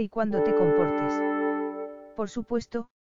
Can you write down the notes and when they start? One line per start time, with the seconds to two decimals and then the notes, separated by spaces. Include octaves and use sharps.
0.32 G3 D4 A4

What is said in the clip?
y cuando te comportes. Por supuesto,